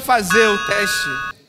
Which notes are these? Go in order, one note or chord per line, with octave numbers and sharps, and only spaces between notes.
C#6 D#6 F#6 G#6 E7